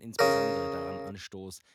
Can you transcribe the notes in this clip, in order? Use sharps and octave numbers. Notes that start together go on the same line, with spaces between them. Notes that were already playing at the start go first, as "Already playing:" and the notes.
C#3 A#4